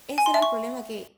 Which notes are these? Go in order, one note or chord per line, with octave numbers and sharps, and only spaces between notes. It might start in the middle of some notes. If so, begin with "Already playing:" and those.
G#5
C6
E5
C#6